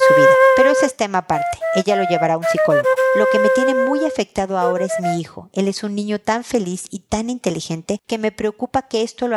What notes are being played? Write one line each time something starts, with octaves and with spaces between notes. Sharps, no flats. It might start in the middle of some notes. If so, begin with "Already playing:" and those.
Already playing: C5
F5
E5
F5
E5
D#5
D5
C5
C5
B4
C5
E5
F5